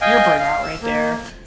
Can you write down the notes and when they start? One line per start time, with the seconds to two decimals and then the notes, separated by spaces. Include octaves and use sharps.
0.01 D#5 F5 G5 G#5
0.39 F5
0.63 E6
0.82 A#3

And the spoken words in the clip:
You're burnt out right there.